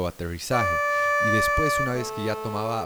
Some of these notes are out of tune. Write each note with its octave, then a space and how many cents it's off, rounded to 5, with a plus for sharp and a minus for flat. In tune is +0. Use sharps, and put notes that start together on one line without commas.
D5 -15
A3 -15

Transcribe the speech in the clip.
o aterrizaje. Y después, una vez que ya tomaba